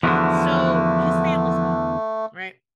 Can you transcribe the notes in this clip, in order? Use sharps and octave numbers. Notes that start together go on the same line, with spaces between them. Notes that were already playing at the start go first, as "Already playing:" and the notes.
E2 D3 F3 A3 E4 F#4